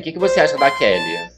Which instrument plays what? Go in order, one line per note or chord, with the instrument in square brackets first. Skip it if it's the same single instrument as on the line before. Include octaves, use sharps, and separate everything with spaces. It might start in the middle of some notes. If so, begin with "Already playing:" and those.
[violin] C5
C6
A5